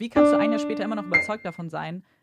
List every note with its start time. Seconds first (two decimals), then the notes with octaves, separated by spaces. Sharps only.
0.16 D4
1.14 C7